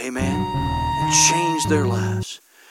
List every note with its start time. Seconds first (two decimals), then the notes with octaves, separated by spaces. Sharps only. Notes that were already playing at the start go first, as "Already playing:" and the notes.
0.19 E1 G2 F#3 A#5
0.54 D#1 A#1 C#3
1.01 D#3
1.65 G#2 F#3